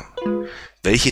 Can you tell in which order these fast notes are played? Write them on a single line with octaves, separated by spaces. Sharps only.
B4 F4 G#3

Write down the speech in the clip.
Welche